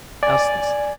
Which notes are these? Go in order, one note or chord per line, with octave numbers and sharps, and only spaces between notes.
D5 G#5